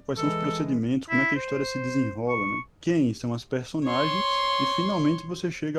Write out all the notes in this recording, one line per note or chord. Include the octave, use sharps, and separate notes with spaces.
E3 G#3 A4
E4
C5
C#6
C#5 C6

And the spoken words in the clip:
quais são os procedimentos, como é que a história se desenrola, né? Quem são as personagens e finalmente você chega